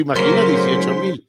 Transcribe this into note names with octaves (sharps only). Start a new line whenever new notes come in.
C#3 F#3 A#3 C#4 A#4 C5 C6 B6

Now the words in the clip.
imaginas 18 mil?